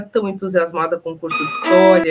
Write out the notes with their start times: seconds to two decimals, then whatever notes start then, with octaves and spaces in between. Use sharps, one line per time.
1.31 D#6
1.64 E4